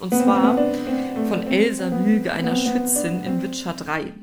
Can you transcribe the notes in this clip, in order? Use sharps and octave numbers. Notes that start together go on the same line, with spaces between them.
B3
C4
B3
C4
B3
D4
C4
A3
C4
C4
B3
C4
B3
C4
B3
D4
C4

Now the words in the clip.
Und zwar von Elsa Wilge, einer Schützin in Witcher 3.